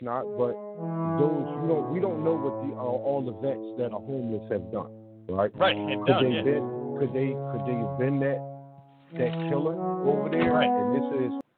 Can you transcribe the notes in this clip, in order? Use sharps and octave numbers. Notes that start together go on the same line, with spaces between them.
G#3
E3
D3
B2
A2
A2
A2
A2
G#2
A2
B2
C#3
E3
F#3
G#3
B3
C#4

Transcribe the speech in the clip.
not, but those you don't we don't know what the uh, all the vets that are homeless have done, right? Right. Have Could done. they Yeah. been could they could they have been that that killer over there? Right. And this is